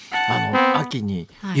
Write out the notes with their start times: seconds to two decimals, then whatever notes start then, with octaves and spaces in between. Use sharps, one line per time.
0.12 F#5 A5
0.53 B3 C4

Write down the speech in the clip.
あの秋にはい。